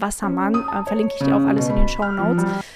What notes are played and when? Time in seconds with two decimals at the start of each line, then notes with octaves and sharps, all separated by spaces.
0.24 C#4
0.54 D#6
0.68 A5
0.87 C#5
1.21 C#3
1.56 B2
1.70 B5
2.02 F6
2.19 F3
2.38 G3